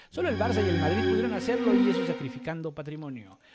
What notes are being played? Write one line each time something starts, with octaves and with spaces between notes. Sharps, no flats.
F#2 F#4 G5 G#6
B3 C4 A#4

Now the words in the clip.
Solo el Barça y el Madrid pudieron hacerlo y eso sacrificando patrimonio.